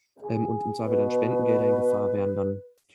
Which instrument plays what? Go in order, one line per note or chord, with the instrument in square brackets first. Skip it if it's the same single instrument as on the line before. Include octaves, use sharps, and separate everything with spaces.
[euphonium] G#4
[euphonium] B2 [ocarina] B4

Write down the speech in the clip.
ähm, und im Zweifel dann Spendengelder in Gefahr wären, dann